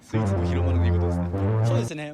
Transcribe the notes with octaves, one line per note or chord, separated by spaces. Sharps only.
A2
G2
F2
G2
A2
A#2